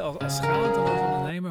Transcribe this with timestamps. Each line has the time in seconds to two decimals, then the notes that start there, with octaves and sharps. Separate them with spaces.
0.21 C#3
0.43 A#4
0.54 C#3
0.65 G#4
0.86 F#3 F#4